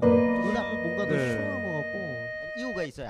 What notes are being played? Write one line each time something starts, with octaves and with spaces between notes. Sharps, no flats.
F#2 A#3 B4 D5 D#5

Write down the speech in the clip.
네. 물도 뭔가 더 네. 시원한 것 같고. 아니, 이유가 있어요.